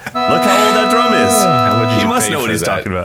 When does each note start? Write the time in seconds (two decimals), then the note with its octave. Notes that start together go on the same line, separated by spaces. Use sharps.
0.15 B3 E5 E6